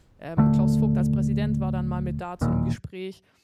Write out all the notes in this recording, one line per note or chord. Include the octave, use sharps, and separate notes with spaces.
D#1 D3 A3
E1 D#2 A#2